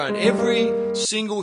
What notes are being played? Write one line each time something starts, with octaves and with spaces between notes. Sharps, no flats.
G#3
G3
A#3